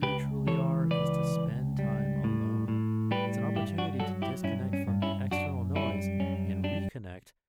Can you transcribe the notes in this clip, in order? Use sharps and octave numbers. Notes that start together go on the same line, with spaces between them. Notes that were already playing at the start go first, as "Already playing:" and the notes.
C#2 G4 B4
E3 A4 C#5
C#2 B4 D5
C#2
G3
A2
A2
G3 G4 B4
G2 E4 G4
D4 F#4
F#3 F#4 A4
E4 G4
G2 C#4 E4
C#4
G2
C#4 E4
F#2 D4 F#4
G3 C#4 E4
F#2 C#4
G3 D4